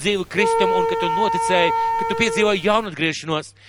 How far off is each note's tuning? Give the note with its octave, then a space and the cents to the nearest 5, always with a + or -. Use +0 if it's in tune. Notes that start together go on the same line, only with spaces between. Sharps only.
A#4 -40